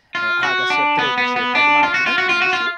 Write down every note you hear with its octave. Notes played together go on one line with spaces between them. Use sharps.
F4
F#4
D4
B3
B3
B3
D4
F4
F#4
F4
F#4
F4
F#4
F4